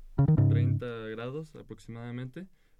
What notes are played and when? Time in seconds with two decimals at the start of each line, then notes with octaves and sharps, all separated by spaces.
0.19 C#3
0.28 D#3
0.38 G#2 C#3